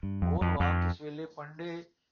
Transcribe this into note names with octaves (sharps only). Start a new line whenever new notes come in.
G2
F2
F2
F2